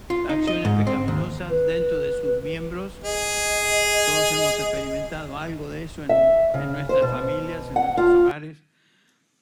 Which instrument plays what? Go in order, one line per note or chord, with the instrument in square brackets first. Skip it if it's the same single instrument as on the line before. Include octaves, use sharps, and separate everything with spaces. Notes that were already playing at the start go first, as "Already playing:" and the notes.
[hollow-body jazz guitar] F4
D#4
D#5
G#2
C4
D#2
[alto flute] B4
[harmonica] G#4 [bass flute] D#5
[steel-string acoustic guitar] E5
C#3
C5
B2
F#5
F4